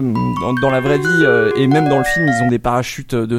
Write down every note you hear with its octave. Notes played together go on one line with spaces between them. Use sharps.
B5
C#6
G6
G4
F#4
F#6
G#4
F#4
F#5
D5
A#6
F5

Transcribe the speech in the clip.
dans, dans, la vraie vie et même dans le film ils ont des parachutes de